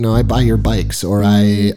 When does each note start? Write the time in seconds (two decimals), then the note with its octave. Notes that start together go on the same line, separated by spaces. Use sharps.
0.13 G#1
1.19 G#3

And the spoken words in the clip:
know, I buy your bikes or I,